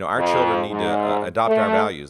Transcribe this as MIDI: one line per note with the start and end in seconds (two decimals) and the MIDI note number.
0.17 0.61 41
0.70 1.22 44
1.47 1.81 57